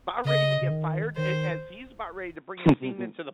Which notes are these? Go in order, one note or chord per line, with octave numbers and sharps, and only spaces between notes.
C#3 D#5
C#3
D#3
D#3 C5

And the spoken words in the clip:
about ready to get fired as he's about ready to bring his team into the